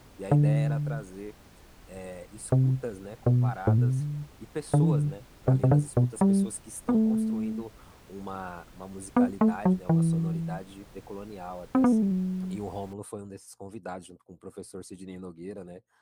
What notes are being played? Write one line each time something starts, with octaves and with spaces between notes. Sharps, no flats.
D3
C3
B2
A2
B2
C3
D3
D3
E3
D3
C3
C3
D3
B2
G3
B3
A3
B3
A3
F#3
E3
C4
B3
A3
G3
F#3